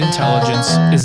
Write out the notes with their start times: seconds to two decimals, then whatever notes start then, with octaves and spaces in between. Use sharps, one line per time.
0.02 F3
0.21 C#3
0.42 A#3
0.54 C#4
0.67 E2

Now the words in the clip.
intelligence is